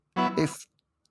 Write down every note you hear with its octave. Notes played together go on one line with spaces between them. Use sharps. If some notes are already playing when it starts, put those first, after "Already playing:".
F#3 B3 E4